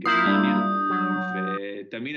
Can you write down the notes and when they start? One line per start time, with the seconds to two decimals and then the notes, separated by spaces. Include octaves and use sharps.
0.06 A#3 E4 F4 D#6 G6 C7
0.26 G3 D4
0.90 F#3